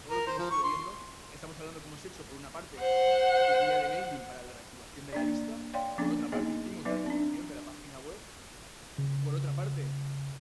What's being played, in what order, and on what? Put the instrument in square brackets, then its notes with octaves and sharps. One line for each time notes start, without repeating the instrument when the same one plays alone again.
[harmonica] A#4
C5
F3
C#6
C6
[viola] C5 F#5
[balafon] A#3 D4 D5
C#5 D5 F5 G5 C6
F3 A#3 B3 C#4 D4
A#3 B3 D#4 G#4 D#5
F#3 B3 D#4 B4 D5 E5
C4 D4
[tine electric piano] C#3